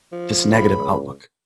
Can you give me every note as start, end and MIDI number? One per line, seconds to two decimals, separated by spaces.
0.12 0.79 53
0.53 1.09 37
0.53 0.98 83